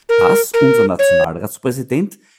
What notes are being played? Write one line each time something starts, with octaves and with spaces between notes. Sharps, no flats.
A#4
A#4
C#5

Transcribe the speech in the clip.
dass unser Nationalratspräsident